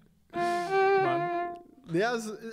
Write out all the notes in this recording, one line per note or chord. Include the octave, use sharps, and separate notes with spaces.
F4
G4
F4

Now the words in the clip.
Mann. Naja, also,